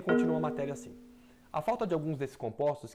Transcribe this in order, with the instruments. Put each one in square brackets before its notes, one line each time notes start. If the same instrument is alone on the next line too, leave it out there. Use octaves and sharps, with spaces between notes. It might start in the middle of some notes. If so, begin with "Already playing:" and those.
[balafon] B3 G#4 A#4 D#5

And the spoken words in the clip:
continua a matéria assim. A falta de alguns desses compostos